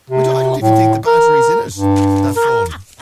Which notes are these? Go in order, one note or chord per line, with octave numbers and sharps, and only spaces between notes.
C3
A2
A#4
G2
A#4